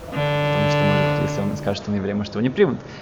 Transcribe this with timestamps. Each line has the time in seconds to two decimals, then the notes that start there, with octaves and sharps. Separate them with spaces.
0.14 D3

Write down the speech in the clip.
потому что, может быть, если он скажет, что он еврей, может, его не примут.